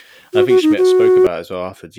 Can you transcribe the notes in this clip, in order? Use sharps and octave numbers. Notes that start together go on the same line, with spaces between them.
F#4
F#4
D#4
F#4